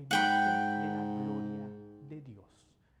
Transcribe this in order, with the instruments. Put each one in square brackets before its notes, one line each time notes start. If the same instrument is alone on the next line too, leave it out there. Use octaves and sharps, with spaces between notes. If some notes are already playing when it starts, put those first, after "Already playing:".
[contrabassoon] G#2 [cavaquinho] F#5 G5 B5